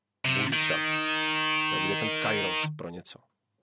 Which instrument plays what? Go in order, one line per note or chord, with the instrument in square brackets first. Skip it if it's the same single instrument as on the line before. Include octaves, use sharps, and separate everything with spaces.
[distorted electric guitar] C3
D#3